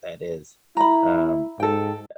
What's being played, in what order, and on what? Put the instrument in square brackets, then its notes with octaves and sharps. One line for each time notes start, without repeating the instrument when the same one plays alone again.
[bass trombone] E4 [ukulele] A#5 B5
[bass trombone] G#2 [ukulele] A4 G5